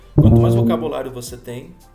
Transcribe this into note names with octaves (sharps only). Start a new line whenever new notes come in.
D3
A2
A#2